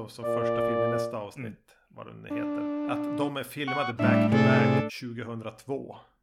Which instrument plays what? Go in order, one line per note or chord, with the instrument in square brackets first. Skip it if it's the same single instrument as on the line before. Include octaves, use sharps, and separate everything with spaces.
[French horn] A#2 [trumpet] D5
[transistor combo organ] D4
F#5 C#6
[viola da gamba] A2 G3 A3 [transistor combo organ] D4 E5
[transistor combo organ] A2 C3 G#4 [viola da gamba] D4 A4